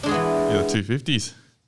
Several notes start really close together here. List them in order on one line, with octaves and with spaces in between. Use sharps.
D4 G#3 G#4 B3 E3